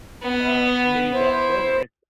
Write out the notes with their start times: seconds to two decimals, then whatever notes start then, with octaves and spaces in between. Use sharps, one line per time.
0.22 B3
1.13 E4 C5